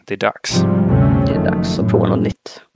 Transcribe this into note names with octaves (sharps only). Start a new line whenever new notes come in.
G#2 C3 F3 G3
G1 D2 C3 A3 C4 C#4
F#1 F2 D#3 A3
F#2 A2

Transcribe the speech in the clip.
Det är dags. Det är dags att prova något nytt.